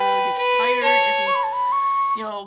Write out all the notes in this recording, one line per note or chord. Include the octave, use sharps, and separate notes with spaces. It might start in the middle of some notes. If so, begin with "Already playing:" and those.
Already playing: B4 G5
B4
C#5 A5
C#6
B5
A5
B5
C#6